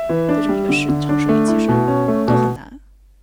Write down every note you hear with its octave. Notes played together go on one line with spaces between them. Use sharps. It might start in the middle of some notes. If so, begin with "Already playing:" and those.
Already playing: E5
E3
D4
G3
D3
D3
D4
A3
E4
B2
C#4
A3
B2